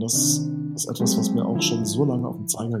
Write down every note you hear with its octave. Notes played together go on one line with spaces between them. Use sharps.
C3 D#3 D4
F#3 G#3 A3 C4 G4
D3 F3 E4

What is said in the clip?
das ist etwas, was mir auch schon so lange auf den Zeiger